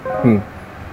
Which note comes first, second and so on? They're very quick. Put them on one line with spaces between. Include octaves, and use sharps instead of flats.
C5 F#5 D#5 C#4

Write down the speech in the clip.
Hmm.